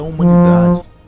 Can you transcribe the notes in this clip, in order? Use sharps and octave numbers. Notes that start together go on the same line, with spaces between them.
F3